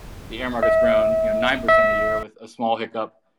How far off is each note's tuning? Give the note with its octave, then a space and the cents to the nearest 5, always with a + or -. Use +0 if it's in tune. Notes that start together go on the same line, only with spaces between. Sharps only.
E5 -35
E5 -25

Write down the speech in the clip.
the air market's grown you know nine percent a year with a small hiccup